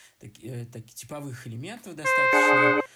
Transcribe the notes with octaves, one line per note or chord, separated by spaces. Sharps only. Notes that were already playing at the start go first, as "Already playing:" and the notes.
C5
D4 G#4 F#5